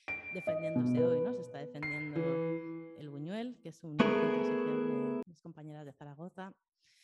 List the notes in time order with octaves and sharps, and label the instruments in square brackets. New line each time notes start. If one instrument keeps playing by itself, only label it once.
[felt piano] D7
D#5
B2
B4
[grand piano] C7
E3
[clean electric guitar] A3 B3 E4 G#4 A#4